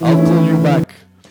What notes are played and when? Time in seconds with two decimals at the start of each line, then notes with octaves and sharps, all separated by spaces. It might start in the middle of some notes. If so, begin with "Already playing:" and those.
Already playing: E3
0.14 A3 C#4 E4
0.58 D3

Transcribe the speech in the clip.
I'll call you back.